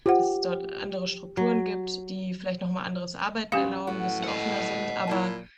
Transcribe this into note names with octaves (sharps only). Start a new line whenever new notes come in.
F4 G4 C5 F#5
F#3
F2 G#2 B2 C#4 G4 F5
A2 B3 F#4
D#5 F#5
A#2 E4 A5